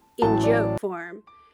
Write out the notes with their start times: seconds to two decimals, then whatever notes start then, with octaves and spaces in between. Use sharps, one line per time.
0.22 A1 A2 F#3 A5
0.43 D5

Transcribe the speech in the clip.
in joke form.